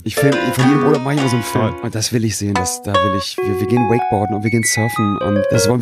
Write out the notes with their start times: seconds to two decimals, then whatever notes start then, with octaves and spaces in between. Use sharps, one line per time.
0.17 A4 D5 F5
0.32 C4 F4 B4
0.59 C#3 B3 G4
0.94 D#4
1.17 C#4 F4 F#4 B4
2.55 B3
2.94 C#5
3.38 F#4
3.59 F#4
3.77 G#5
3.99 F#5
4.46 C#7
4.63 B6
4.77 G#5
4.96 D#6
5.21 C5
5.36 C#5
5.55 A#4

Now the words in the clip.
Ich film, von jedem Urlaub mache ich immer so einen Film. Toll. Und das will ich sehen. Das, da will ich, wir, wir gehen Wakeboarden und wir gehen surfen und das wollen